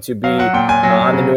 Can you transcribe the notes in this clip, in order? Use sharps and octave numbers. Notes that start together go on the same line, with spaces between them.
F#3 F5
F#3 F#5
A#2 G5
A#2 G#5
F#3
F#3
C#3